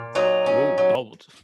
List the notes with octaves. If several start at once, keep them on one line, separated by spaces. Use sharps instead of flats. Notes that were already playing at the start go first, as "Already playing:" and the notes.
Already playing: A#2
F#3 D#4
C#4
F#3